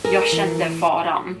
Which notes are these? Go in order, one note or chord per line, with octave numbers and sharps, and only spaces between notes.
G#4 A#4
E3